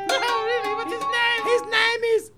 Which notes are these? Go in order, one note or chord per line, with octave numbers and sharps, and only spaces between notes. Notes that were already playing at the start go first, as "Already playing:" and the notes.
Already playing: G4
F5
C#4 G5
C#4
C#4
C#4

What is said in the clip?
no, really. What's his name? His name is.